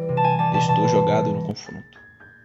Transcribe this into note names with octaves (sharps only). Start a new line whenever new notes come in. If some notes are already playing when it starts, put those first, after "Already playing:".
Already playing: E3 G3
C3
A5
B3 G#5
G3 A5
B2 A5
B2 A5
B3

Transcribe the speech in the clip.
Eu estou jogado no confronto.